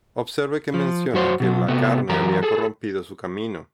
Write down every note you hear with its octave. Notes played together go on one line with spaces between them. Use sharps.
F3
F#2 F#4 C5 C#5
B2 F#3
C3 A3 B3
F#2 E3 G4 A#4 A#5
G#4 A4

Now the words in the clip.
Observe que menciona que la carne había corrompido su camino.